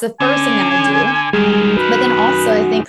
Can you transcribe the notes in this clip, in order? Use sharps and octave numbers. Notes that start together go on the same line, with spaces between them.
D3 C#4 G#5
F#2 D#3 G3 G#3 G#4
F#4 B4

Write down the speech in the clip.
the first thing that I do. But then also, I think